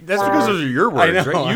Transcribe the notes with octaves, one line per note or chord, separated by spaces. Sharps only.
G3